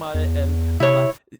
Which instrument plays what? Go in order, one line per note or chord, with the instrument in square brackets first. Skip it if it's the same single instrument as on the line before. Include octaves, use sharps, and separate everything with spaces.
[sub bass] E2
[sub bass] C3 [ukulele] E4 C#5